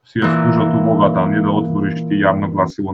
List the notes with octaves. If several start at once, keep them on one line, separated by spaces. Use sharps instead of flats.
A#2 E3